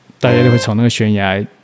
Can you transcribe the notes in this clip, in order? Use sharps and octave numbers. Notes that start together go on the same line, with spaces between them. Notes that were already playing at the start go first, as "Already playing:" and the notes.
G2 C5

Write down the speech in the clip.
大家就会从那个悬崖。